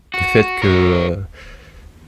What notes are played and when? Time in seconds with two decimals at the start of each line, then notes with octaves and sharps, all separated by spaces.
0.14 F#4
0.62 A#4 C#5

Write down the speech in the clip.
du fait que euh,